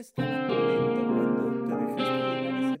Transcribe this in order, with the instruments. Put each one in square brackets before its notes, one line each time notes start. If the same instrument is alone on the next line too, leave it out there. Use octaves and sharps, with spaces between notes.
[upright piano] D3 [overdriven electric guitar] C4
[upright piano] G#3 C4 F4 G#4 [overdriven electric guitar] A#3
[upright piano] D3
G#3 C4 F4 G#4
C3
G3 D4 G#4
[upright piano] C3 [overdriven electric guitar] C4